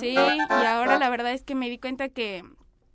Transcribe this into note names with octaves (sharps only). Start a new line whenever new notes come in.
F#3 A#3 C#4 F5 G5
F#5 G#5
G5 A5
A3 C#4 F4 G5 A5
G#3 C#4 F#4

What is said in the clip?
Sí, y ahora la verdad es que me di cuenta que